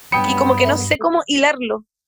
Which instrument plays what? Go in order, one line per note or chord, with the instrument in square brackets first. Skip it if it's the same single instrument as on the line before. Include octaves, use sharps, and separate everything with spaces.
[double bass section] G2 [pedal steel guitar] F#3 B3 [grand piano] G5 D#6 C#7 [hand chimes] B5